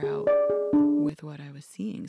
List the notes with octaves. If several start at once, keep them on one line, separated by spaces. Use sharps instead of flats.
G#4
D5
G#4
D4